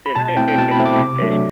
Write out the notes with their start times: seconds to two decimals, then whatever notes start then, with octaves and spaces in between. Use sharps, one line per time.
0.06 B5
0.15 B2 A5
0.25 A5
0.37 A3 C4 E4 G5
0.48 G5
0.58 B2 A5
0.71 B5
0.79 A3 C4 E4
0.86 D6
1.00 C3
1.22 F#3 A3 D4